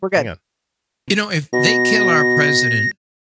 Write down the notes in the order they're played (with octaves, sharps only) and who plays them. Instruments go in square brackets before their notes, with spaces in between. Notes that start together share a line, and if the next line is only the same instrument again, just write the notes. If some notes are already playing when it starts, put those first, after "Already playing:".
[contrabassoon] B2 [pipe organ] A#6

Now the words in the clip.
We're good. You know, if they kill our president,